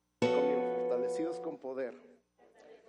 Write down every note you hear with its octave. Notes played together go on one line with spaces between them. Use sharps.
F3 B3 F#4 A4 B4 C#5